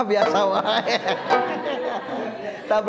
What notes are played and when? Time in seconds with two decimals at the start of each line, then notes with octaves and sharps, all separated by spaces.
0.22 D#3 E5
1.30 B3 F#4 G4